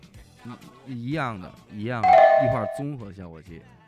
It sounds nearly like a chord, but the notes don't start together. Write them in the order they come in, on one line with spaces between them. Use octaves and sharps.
F#5 G5 E5 D#5